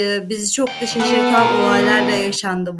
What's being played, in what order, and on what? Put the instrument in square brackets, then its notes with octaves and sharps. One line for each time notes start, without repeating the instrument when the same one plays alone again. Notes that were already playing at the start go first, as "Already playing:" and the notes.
[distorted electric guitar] D#2 G5
[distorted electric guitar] A3 A4 [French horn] B3 [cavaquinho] B4 F#5
[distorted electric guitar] B2 [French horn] B3 [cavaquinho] A#4
[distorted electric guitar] C#2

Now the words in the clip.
e, bizi çok da şaşırtan olaylar da yaşandı